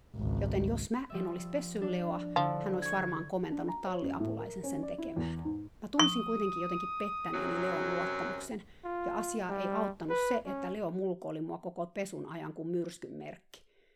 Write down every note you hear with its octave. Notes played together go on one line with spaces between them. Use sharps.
G#1 C#2
F3 G3 E5
D4
D3 F3 E4
C#6 G#6
D4
A#5
C#5
F#2
A2
A#4
C#4
D5
E4
E2
G#2
C#6 D#6
F#2 C3 F#3
F4
G3
B4
C#4